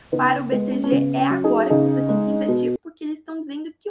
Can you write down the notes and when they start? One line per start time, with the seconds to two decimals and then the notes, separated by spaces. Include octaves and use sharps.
0.12 C#3 B3 D#4
0.52 G#3 B3
0.71 C#4
0.84 C#4
0.92 C#3 B3
1.17 C#4
1.30 F#3
1.44 D#4 G#4
1.70 C#3 D#4 G#4
2.09 G#3
2.48 B2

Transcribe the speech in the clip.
Para o BTG é agora que você tem que investir, porque eles estão dizendo que